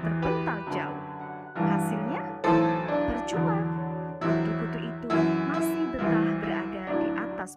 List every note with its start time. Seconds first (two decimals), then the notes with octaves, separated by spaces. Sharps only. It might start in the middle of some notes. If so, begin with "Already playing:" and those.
Already playing: E2 C3 E3
0.22 G4 B4
0.67 F#2 D3 F#3
1.56 A1 G2 E3
2.44 B1 A2 E3 A4 C5
2.88 D4
3.33 E2 D3 F#3
4.21 E2 C3 F#3 E4
5.10 F#2 E3 E4
5.54 E4
5.99 C2 C3 E3 E4
6.43 E4
6.87 B1 A2 F#3 D4